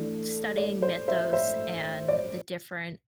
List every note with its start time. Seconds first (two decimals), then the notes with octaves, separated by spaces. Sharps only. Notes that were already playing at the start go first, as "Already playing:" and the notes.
Already playing: E3 A3 D4
0.57 D5
0.82 C5
1.08 C5 E5
1.33 C5 E5
2.08 D5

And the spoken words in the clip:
studying mythos and the different